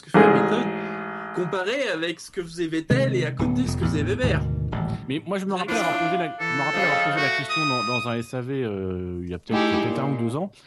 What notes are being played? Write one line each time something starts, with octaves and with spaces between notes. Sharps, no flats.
A1 G#2 G#4
C3 D#3 G#3
D1 B3
F1 F2
A1 E2
D2 G#2 B2 D#3
D#1 A1
F3 D4 E4 F4
E3 A4
F2 C#3 F3
A3 F#4
D#6
A3 D#4 E4 G4 G#4
A#2